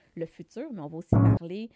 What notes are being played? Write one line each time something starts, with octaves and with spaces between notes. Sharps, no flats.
A#1 A2 G#3 C#4